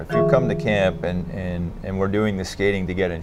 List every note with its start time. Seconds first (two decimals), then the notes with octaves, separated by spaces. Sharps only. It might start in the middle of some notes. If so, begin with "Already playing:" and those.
0.10 D#3 F3 F4 G#4 E5 C#6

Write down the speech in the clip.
If you come to camp and, and and we're doing the skating to get in